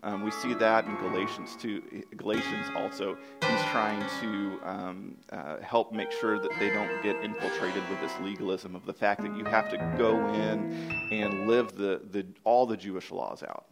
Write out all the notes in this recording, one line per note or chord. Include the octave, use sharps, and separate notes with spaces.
C#4 D6
A3 G#4 E5
F3 D4 E4 E6
G2 A#2 F3 F4 C#6
A2 F#4 G4 D#5
C#4 G#4
G3 D4 B4 C5
C#4
A#4 G5
F6
F3 E4 C7
E7
A#3 B3 G4 G#6
F#3 C4 E4 B5
G#3
D#5
E2
C4
A#3
E3
E7
C#5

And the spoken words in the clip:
Um, we see that in Galatians too. Galatians also, he's trying to um, uh, help make sure that they don't get infiltrated with this legalism of the fact that you have to go in and live the, the all the Jewish laws out.